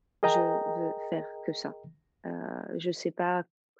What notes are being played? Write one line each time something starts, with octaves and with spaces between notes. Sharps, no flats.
G#4 A#4 D#5 G5 A#5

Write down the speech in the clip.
je veux faire que ça. Euh, je sais pas